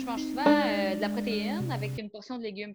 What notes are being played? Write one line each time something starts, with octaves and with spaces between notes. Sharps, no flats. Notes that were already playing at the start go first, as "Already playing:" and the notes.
Already playing: C4
D#4
G#3 D4
G#3
G#3
G#3
C3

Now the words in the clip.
je mange souvent euh, de la protéine avec une portion de légumes.